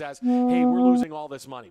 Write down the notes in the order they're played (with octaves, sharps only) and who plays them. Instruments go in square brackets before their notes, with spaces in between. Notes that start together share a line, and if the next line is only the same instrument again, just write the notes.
[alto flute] B3